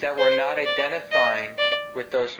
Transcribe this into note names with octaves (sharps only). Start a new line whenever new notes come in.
C5
D5
D#5
D5